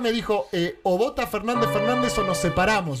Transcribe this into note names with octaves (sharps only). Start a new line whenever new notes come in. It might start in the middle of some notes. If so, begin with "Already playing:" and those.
C#3 B4 D5 D6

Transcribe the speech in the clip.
me dijo, eh, o vota Fernández Fernández o nos separamos.